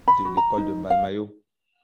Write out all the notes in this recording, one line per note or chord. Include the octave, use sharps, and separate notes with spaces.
B5
F#4
A#5
D#4
F5